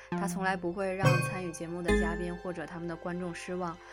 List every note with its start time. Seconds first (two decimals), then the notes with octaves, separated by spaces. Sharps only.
0.12 F3
1.03 B2 D3 C5 C#6 G6 D#7
1.88 G#1 G#3 G#4 A6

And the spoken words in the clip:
它从来不会让参与节目的嘉宾或者他们的观众失望。